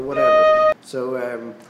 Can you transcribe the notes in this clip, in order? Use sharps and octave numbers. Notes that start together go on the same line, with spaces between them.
D#5